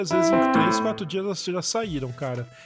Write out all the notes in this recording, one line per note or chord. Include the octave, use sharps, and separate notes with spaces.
E4
C4
A2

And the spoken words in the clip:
às vezes em 3, 4 dias já saíram, cara.